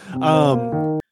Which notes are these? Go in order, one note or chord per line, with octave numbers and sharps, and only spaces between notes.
C3
C5
A#3
D#3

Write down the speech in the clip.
Um,